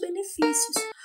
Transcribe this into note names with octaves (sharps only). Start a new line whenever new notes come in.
A#4
A4